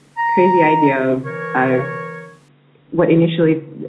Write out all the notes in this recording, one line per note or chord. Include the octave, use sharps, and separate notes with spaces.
A#5
E3 A#4 C#5